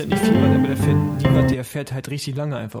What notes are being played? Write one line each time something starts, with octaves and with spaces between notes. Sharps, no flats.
G3
A3
G2 D3 C4
G2 D3
E2 C3 C4